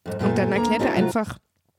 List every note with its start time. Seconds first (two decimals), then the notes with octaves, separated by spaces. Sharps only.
0.06 F2 G#2
0.19 F#2 A#2 A3 B3
0.54 D2 A#3 A#5
0.79 A3 B3 C#4 D#4 F4 G4
0.96 C3 F#3 F4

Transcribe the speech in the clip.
Und dann erklärt er einfach,